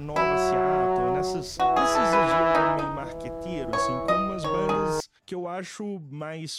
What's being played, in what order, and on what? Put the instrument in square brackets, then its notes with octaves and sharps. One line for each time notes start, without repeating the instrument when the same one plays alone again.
[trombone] F#3 [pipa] E4
[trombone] E3 [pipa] F#4
[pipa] G#4
A4
B4
E4
D#4
D#4
[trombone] E3
[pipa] C#5
D#5
[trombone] D#3 [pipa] C#5
[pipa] G#4